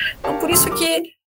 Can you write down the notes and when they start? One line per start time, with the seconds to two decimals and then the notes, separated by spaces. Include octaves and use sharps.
0.24 G4 A#4 C#5 F5 A5
0.51 E1 D2 F#3 A4 C6 E6
0.70 F#3 A#4 D6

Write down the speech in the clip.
Então, por isso que,